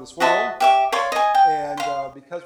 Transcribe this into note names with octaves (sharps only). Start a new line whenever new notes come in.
F#4 D#5 E5 A5
G4 E5 D6
C#5 D5 F5 C6
D#5 G#5
G5
F5 C6